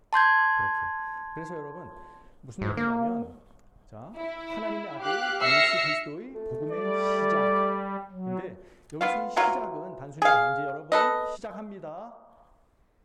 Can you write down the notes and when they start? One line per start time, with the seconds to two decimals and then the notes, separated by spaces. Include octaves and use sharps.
0.13 A5 C6 G6 G#6
2.61 G#2
2.77 A#3
4.17 E4
5.01 G4 F5 F#6
5.42 E5 E6 F6 A#6 C7 C#7
6.35 A3
6.72 G3 D5
8.11 F#3
9.01 B3 F4 F5
9.36 E3 F#3 F4
10.22 G#4 F5
10.92 A4 B4 D#5